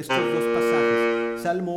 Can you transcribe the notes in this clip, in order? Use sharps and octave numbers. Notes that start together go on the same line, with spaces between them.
C3
A#2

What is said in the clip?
estos dos pasajes. Salmo